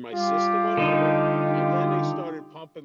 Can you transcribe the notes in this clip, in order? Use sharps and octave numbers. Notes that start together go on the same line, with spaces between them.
G3 F4 G4
D3 D#4